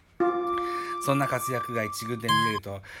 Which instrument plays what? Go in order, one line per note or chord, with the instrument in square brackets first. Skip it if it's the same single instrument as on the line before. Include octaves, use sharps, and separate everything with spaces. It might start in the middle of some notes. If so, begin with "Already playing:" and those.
[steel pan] F4 [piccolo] D6
[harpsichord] C6 [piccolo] G#6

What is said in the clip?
そんな活躍が一軍で見れると、